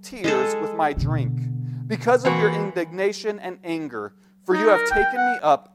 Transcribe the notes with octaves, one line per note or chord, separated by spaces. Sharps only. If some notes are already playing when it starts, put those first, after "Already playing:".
G#3 G#4 A4
B2 D3
E3 A#3 C4 F#4
D#4
A#4
G5
F#5